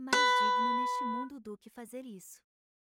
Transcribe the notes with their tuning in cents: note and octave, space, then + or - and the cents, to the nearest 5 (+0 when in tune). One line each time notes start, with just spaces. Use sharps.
B4 +10